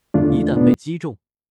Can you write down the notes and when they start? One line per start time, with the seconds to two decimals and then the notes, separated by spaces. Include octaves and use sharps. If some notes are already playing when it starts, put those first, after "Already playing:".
0.14 E2 D3 A3 D4 F4
0.56 B2 B3 D4 F4